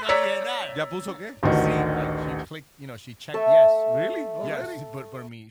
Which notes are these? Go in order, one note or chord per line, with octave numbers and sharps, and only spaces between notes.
C#5 D5 A#5 E6 B6
A1 D2 D3 D#3
A3 A4 E5 A5